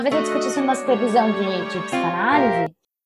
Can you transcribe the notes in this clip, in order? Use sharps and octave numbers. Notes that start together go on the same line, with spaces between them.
A3 D4 F#4 A4 D#5
B3 D4 C#5
G3 A3 C#5
C4 F4
A#2 G4 A#4 E5 F5